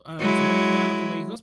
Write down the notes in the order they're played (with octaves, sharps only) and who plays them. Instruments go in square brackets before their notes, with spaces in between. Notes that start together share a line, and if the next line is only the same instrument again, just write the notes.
[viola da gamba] F#3 G#3 E4